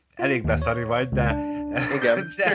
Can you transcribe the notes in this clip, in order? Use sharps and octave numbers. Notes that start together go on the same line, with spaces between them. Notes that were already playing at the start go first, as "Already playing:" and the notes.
F4
D#2
C#5
C#2
D4
G6